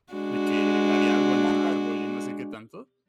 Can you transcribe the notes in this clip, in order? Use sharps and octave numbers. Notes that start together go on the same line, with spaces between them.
G#3 D4 F#4